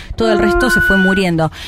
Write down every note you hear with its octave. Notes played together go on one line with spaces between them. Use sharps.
F4
F#6